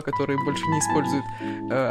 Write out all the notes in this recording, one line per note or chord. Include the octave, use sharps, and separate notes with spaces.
G#2 B5
F#3 B3 E4 B5
G#2 B5
A5
G#5
F#3 B3 E4 A5
A2
G#3 C#4 E4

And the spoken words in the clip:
которые больше не использует э,